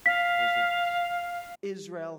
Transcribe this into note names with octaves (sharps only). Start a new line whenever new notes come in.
F5 B6